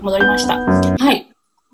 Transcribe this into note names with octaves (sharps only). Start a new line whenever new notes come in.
B3 G6
B3
F#2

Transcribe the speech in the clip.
戻りました。はい。